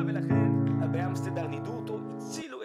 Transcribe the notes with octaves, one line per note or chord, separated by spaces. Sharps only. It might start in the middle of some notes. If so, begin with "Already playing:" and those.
Already playing: C#3 E3
A2 C#3